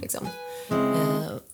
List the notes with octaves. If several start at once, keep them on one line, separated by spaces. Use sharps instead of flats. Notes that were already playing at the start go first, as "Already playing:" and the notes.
B4 G#5
C#3 G#3 C4 E4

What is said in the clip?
Liksom. Eh,